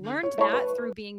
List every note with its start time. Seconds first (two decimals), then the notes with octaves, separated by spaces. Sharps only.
0.23 C#5
0.38 A3 E4 C#5
0.53 B4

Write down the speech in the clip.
learned that through being